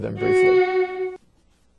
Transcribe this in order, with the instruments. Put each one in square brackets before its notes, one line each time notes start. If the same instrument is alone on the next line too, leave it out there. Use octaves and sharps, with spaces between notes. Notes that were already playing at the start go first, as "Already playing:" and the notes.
[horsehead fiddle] F#4